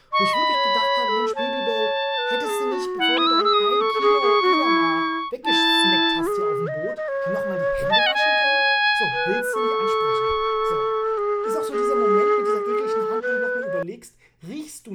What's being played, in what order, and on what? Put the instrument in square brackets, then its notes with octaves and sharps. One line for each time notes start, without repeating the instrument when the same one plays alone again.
[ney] D#5 [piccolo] C#6
[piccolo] B5
[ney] C#5
C#5
A4
[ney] C#5 [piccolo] A5
[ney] B4
A4
G#4
F#4
[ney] E4 [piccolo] F#5
[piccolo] D#6
E6
[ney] G#4 [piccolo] E6
[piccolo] D#6
[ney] A4 [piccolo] C#6
[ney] A4
G#4
G#4
F#4
D#4
E4
[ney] E4 [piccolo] A5
[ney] G#4
D#5
D#5
C#5
[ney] D#5 [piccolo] A5
[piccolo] G#5
F#5
[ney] D#5 [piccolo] G#5
[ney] C#5
B4
[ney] A4 [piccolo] C#6
[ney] G#4
A4
G#4
A4
B4
C#5